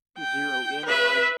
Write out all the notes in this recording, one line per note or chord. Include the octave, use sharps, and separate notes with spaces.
G5
B4 E5